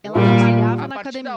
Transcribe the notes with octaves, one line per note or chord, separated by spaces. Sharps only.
A#2 G3